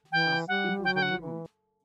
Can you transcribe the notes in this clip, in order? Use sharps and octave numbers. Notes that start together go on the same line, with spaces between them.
E3 G5
G3 F#5
F#3 G5
G5
F#5
E3